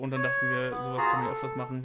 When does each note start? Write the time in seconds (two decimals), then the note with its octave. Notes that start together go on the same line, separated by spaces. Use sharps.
0.16 C#5
0.71 B3
0.97 F4 F#4 G#4 A#5
1.15 A4